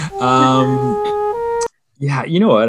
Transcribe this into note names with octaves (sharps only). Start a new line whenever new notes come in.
G4
G#4
A#4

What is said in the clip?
Um, yeah, you know what?